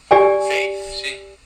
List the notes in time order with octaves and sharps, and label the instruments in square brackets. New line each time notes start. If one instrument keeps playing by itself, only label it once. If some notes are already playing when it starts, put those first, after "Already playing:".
[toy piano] G4 D5 G#5